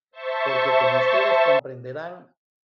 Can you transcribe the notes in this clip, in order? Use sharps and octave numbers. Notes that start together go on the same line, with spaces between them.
C5 E5 A5 C#6